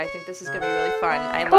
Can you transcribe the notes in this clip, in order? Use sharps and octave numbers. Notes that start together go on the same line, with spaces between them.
C#5
C#3 G#6
A4 C5 F#5
B3 E5 B5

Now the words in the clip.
I think this is going to be really fun. I Cool.